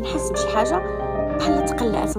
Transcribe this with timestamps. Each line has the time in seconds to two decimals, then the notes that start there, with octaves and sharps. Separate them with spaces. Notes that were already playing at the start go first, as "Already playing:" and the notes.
Already playing: C3 C5
0.09 F3
0.14 C5
0.24 G#3
0.34 C3 D5
0.54 C3 D#5
0.69 F3 G5
0.84 G#3
1.00 C3 G5
1.15 G2 D#5
1.30 D#3 D5
1.45 G3 F5
1.60 G2 G5
1.76 G2
1.90 D#3